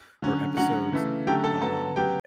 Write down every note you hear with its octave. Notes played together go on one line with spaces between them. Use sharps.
D3 F#3 C#4
D3 F#3 C#4 F#4 F#5
C#3 E3 A3
D3 F#3 A3 C#4 G4 G5
A4 A5
D3 F#3 B3 A4 A5
C#3 F#3 B3 G4 G5